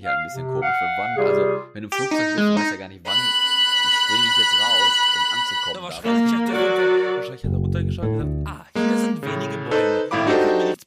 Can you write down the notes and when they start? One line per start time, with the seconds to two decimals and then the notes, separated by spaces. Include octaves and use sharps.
0.05 F5
0.31 C3
0.62 F5 F#5
1.17 C3 G3 F4 G4 G#4
1.92 G4
2.11 D#4
2.38 G#3
2.57 D#4
3.07 B5 F#6
6.02 A#3
6.49 F#3 F#4 A#4 D5
7.44 F#1
8.03 A2
8.20 D2
8.75 G#3 A#3
9.23 A2 C#3
9.71 D#4 A4 B4 C5
10.11 G#1 A2 E4 F5 B5 D6
10.26 D4 D#4 F#4 G4 A4 C5